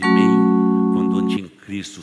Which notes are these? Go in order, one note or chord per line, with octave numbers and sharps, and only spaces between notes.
F#3 A3 C#4 F#4 C#6